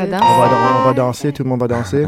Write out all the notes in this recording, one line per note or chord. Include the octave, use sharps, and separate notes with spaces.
F3 A#5
G4
C4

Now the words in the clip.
On va, on va danser, tout le monde va danser.